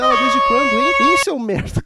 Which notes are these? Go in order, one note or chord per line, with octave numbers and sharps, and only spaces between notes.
D#5
C#5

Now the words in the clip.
ela desde quando, hein? Hein, seu merda?